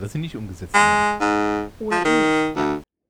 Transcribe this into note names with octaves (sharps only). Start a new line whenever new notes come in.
G#3
G#2
F3
D#3
D2